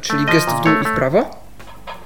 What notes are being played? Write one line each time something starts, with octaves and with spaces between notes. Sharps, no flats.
A3
F3 D#5
A#2
A3 C#5
A3